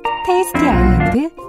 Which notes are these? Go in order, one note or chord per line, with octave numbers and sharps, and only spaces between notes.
A#5
F2 C4 D4 E4
B1 A#2 F4 F#4
F#2 D4 F5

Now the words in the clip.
테이스티 아일랜드,